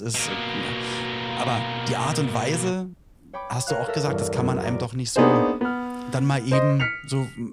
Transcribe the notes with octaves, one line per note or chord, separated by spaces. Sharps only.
B2 A#3
C#5 G5 B5 D6
A#4 C#5 F5 F#6
A4 A#4 E5
E2 G2
C#2 F#2
A#4 D5
A#3 B3 D4 D#4 G#4 C5
B3 F6
C5 D#5
F6 B6 C#7 F7